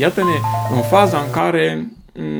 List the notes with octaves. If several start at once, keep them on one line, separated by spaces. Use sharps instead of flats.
A2 C6
A5
F5
E5
D5
D5
B2 E5